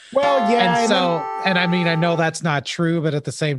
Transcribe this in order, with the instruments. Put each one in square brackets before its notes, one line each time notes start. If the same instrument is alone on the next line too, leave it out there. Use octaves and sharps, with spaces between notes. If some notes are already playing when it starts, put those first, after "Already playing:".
[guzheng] F4 [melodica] G4 A4